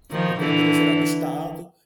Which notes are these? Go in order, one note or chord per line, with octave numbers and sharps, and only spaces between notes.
D#3 F3
D3 E3